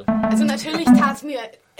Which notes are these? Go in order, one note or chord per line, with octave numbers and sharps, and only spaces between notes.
A3
A3
B3
G3
A3